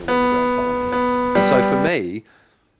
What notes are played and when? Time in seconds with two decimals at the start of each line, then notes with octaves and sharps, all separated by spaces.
0.08 B3
0.92 B3
1.35 G3